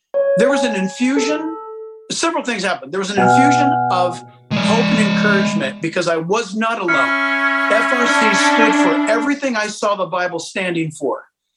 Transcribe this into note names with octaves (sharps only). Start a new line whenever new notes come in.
C#5
G#5
A4
B2 F#5 G#5 F6
G#3 D5
C#4 E5 B5 F6 C#7
D4